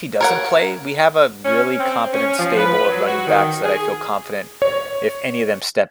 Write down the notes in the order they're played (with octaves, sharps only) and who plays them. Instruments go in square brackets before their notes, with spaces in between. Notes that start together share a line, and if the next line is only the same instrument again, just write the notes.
[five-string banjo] A#4 C#5 F#5
[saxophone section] C#4
C4
C#4
F3
B4
F#3
F#4
D#3
G#4
[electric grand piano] C#5